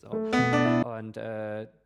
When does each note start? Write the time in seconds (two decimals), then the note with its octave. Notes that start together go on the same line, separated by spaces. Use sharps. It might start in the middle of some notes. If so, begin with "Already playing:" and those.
0.13 A3
0.33 B3
0.39 B2
0.53 D4
0.65 E4